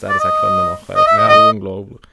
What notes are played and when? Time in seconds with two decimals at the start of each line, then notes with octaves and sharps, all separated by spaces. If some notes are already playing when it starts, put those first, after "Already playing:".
0.09 D5
0.20 D#5
0.96 D#5
1.07 E5
1.18 D#5
1.29 D#5